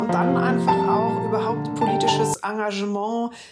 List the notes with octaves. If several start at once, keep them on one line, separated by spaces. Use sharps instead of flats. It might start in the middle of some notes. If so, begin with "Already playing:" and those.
Already playing: A#3 A#5
F3
C3
A#3
G3 A5
A#2
A#3
A3
D3
D3
A5
G3 G5
D3 A5